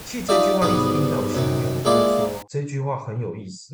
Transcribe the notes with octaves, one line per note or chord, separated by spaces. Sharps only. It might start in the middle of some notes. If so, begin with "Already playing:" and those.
D4 D#4 F4 G4 D5 E5
B1 G#2 G3 B3 D4 D#6
F#2 C3 D#3
G#3 A#3 D4 E4 F4 D5